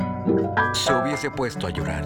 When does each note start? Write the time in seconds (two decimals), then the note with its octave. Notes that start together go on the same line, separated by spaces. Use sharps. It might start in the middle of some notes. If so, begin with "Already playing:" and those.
0.25 F#3 G3 A#3 E4 G4
0.44 F5
0.57 B5 D6 G6 G#6
0.86 C5 E5 G5 D6 E6 G#6
1.13 C7